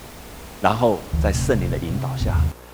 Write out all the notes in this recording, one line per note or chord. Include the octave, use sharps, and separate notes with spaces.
D2 E3
D#1 C3 A3
C3
E1 A1 G2 B3
D#2 C3 F#3